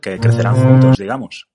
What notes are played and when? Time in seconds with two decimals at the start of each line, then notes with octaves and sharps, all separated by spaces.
0.18 A#2
0.54 C3